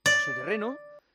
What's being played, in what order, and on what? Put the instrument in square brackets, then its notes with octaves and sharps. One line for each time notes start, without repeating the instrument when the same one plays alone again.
[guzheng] D5